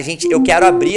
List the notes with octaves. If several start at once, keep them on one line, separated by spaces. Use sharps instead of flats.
F4
C4
F4